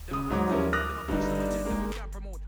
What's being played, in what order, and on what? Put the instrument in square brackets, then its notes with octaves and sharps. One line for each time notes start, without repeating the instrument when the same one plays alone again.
[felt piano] C#3 D#6
G#2 F#3 C#5 D6
F3 G3 C#4 E4 F4 A#4
D6 D#6 F6 F#6 A#6
G2 D3 G3 D4 D#4
G#3 A#3